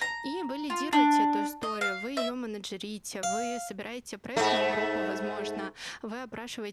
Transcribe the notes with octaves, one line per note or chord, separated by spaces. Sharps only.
A#5
F4
D4
D#5
F5
E5
F5
G#2 A3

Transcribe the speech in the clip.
И вы лидируете эту историю, вы ее менеджерите, вы собираете проектную группу, возможно, вы опрашиваете